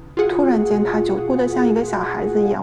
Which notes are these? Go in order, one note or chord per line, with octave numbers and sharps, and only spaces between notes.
F4 F#4 G#4 F#5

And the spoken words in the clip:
突然间他就哭得像一个小孩子一样。